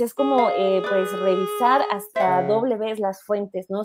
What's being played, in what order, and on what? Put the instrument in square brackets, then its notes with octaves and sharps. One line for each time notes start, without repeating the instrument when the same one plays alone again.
[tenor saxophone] G#4
[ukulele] F5
B4 D5
[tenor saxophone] C5 [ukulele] E5 F#5
[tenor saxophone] C#3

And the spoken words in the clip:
es como eh, pues revisar hasta doble vez las fuentes, ¿no?